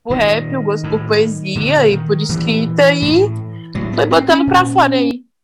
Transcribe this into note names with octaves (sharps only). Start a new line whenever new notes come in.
A#2 D#3
A2
A#2 D3
D#3
A#2 E3
A2
A2 F#3
B3
C4
C#4
A#2